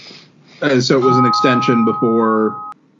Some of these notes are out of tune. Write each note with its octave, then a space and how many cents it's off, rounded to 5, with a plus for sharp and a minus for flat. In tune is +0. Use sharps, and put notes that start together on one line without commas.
G#5 +0 C6 -25 D#6 +25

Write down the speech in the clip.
uh, so it was an extension before